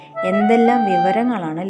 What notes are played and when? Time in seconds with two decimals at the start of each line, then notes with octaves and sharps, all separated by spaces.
0.16 E5
0.32 E5
0.41 F#5
0.66 G5
0.90 G5